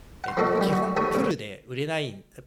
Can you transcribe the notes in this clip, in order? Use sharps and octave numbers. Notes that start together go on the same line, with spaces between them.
F#5 C6
F3 A#3 F#4 A4 D#5
F#2 G3
F#4
D#2 A3 A#4 C#5 D#6
G2 C#3